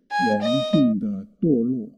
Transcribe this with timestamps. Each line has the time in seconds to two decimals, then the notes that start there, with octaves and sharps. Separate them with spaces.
0.11 G#5
0.42 D#5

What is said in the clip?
人性的堕落。